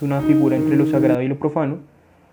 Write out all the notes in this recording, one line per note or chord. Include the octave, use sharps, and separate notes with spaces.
D#4
D#3
D#3